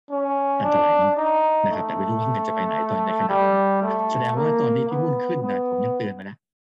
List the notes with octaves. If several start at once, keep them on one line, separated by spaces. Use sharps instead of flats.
C#4
D4
D#4
A3
G3
A3
A#3
B3
B3